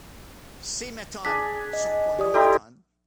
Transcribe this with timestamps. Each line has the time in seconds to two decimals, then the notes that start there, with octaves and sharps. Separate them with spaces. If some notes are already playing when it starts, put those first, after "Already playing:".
1.25 D4 G#4 B6
1.73 D#5
2.19 G4 D5 D#6
2.34 D#4 E4 G4 A4 C6